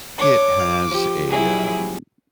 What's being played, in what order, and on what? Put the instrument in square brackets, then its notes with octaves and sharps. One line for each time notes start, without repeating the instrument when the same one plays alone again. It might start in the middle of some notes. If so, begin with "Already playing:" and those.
[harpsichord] D4 C#5 [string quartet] D6
[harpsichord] F5
F3 G4
[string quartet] F#3 E4 G#4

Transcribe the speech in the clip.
It has a um,